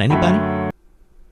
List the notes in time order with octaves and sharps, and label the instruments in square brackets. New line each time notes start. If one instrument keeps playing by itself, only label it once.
[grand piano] F#2 D3 F#3 A3 G5 B5